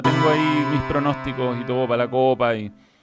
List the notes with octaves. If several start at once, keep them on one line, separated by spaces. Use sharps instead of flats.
C3 B5